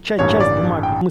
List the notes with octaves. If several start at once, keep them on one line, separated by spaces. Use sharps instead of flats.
A1 G2 E3 G3 A#3 C#5
D5
G5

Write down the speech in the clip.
часть, часть бумаг, вот мы